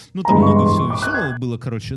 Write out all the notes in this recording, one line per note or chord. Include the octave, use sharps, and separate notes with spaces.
A#5
G2 E3 G#3 B3 B5
C#6
C6
C6
C#6
D6
F#6
G#6